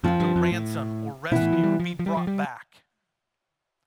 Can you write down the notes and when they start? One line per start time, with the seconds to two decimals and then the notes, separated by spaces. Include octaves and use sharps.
0.04 F2 F3 C4 F4
0.20 G2
0.36 F2
0.52 A2
1.32 B2 E3 B3 E4
1.42 A2
1.53 F3
1.63 G3
1.80 F3
1.99 F3
2.06 G3
2.17 F3
2.27 G3